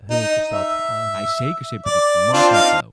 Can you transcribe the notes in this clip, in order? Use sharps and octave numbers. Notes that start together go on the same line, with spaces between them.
D#4
E5
D5
C4 D4 F4
D#4 F5